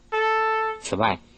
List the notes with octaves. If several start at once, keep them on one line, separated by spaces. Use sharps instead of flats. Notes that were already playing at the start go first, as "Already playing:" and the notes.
A4